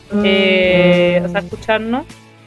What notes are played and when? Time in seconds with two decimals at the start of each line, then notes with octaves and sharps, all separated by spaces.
0.11 G#3
0.68 F3